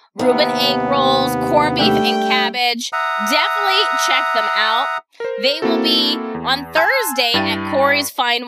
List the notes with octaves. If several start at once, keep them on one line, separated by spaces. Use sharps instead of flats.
D#2 C3 B3
G3 A3 D4 G5
E5 F#5 A#5 D#6
A#4 C5
A#3 C4 E4 F#4 A4
E2
G#5 A5 C6 E6 F#6 G#6
G2 E4 G5 A6 D#7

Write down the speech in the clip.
Reuben egg rolls, corned beef and cabbage. Definitely check them out. They will be on Thursday at Khoury's Fine